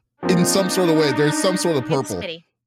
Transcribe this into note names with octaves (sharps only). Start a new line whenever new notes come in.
F3 A#3 C4 D4 D#4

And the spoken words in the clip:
in some sort of way, there's some sort of purple